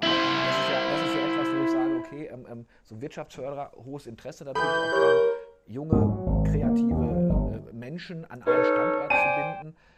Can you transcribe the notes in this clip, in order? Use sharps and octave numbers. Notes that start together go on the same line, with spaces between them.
E4 C5
E3 A4 B5 G6
G4 A#4 C#5 C#6
G#2
F#3
G#1
A#3
D#2
F3
G1
C#4 D#4 A4 B4
C5 D5 G5 G#5 D#7